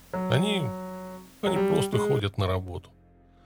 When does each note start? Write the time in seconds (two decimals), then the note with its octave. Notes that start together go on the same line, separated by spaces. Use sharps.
0.14 F#3
1.47 F#3
1.56 G3
1.93 G#3